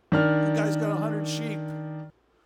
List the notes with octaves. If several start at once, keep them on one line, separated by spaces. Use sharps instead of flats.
D#3 D4 F6